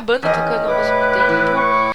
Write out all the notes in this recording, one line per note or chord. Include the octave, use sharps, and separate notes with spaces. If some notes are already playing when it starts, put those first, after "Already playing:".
E2 D#3 C#4 D#5
A2 E4 B4 D6
E3
C#6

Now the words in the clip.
banda tocando ao mesmo tempo,